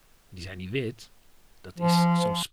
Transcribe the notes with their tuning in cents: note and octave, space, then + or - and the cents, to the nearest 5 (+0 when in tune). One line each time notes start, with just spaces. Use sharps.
F3 -25